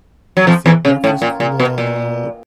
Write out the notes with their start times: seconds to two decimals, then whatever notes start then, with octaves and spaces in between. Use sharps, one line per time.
0.37 F#3
0.47 F2 F3
0.66 E2 E3
0.85 C#3
1.04 A2
1.22 A#2
1.40 A#2
1.60 B2
1.78 A#2